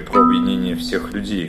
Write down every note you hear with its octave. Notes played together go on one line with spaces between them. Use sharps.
B3 D#6 E6